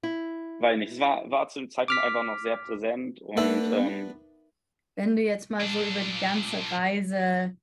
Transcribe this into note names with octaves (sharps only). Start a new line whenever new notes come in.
E4
D6 F6 B6
B3 D4 D#4 A#4 B4 E5
A#2 D4